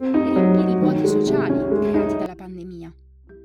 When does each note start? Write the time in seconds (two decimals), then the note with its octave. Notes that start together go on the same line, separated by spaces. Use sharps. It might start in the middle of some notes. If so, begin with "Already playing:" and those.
Already playing: C4
0.14 D#4
0.36 F#3
0.58 F#4
0.82 D#3
1.04 G#3
1.27 C3
1.49 C#4
1.71 G#3
1.94 D#4